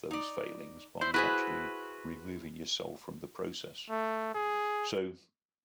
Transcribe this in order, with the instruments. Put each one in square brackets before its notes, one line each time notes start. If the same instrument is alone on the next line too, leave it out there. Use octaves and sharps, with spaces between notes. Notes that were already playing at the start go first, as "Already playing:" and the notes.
[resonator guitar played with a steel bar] D#4 D5
[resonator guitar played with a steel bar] E4 [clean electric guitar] C5
[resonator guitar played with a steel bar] E4 G#4 C5 [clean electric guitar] F#4 B4
[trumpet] A3
G#4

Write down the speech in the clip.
those failings by actually removing yourself from the process. So